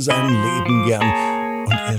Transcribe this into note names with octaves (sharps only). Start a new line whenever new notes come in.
C#3 E4 D#5
F3 C5
F3 D6
A#3 G#4 C#5 A5 A#5
G#3 G#4 F5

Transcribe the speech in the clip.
sein Leben gern und er